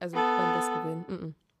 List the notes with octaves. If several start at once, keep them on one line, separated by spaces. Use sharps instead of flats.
B3 A4